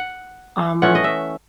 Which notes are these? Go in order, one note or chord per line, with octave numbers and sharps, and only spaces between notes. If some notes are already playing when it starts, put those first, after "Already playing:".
Already playing: F#5
E3 A3 C#4 F#5
D#5
E5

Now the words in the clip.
Ähm,